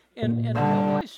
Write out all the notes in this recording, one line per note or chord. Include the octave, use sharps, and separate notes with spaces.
A#2
D3 G3